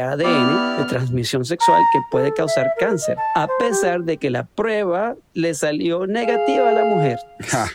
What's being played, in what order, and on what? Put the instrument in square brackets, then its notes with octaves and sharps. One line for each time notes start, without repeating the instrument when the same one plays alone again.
[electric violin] B3 F6 [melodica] E4 G4 D5
[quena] A#5
A4
E5
A#4
D#5
A5
C5
G4
[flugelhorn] G#4 [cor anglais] F5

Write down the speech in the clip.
ADN de transmisión sexual que puede causar cáncer, a pesar de que la prueba le salió negativa a la mujer.